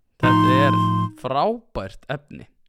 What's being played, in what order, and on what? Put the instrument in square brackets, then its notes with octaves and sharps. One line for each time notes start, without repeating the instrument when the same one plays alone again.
[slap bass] A2 F3 [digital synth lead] D#4 [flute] C6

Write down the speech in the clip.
Þetta er frábært efni